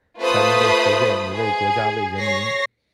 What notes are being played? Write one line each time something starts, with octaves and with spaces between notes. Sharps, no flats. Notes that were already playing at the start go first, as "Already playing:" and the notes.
A3 F4 B4 C5 B5 D#6
G#4
C#5 A#6 C7